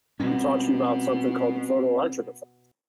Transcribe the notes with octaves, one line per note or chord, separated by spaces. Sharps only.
B2 G3 C4 C#4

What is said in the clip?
he taught you about something called the photoelectric effect.